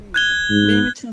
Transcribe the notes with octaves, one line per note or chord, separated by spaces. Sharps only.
F#6 G#6 G7
G#2